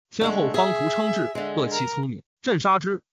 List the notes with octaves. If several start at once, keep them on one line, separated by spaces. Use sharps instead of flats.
D3 G#3 A3
G#4 E5
D3 G#3
A#4